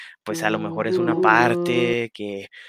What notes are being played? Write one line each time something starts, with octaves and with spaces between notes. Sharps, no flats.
E3
F#3
F3
E3
F#3
F3
E3
F3
F3